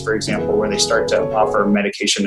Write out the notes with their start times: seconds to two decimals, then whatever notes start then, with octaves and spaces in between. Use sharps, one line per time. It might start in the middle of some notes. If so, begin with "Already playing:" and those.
Already playing: F#2 C#3
0.27 F#2 E3 G#3 B3
0.38 G#4 B4
0.49 A4
0.61 G#4
0.72 G#4
0.95 G#4 B4
1.07 G#4 B4
1.18 C#3 F#3 B3 A4 C#5
1.41 G#4 B4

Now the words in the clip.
for example where they start to offer medication